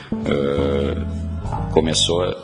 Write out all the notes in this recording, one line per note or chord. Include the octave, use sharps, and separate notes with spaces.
G2 A3
E2 G#3 A3 C#4
D1 G#2
G#1 F#2 D#3
G1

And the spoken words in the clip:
Uh, começou